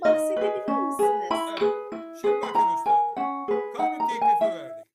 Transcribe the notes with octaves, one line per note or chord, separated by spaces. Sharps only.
D#4 D#5
G#4 B4
C#4
G#4 B4
E4 B5
G#4 B4
E4
G#4 B4
B5
E4 A#5
A#4 G#5
C#4 F#5
G#4 B4
D#4 F#5
A#5
A#4
G#5
E4 E5